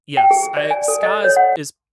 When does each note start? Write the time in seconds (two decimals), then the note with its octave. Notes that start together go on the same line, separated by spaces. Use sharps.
0.17 G5
0.31 G#4
0.43 G#4
0.57 D5
0.71 G#5
0.88 A4
1.03 D#5
1.24 C#5
1.36 F#5